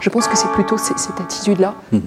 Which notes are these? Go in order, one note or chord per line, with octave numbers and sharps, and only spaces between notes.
A3 C#4 D6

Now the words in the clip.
Je pense que c'est plutôt cette attitude-là mhm.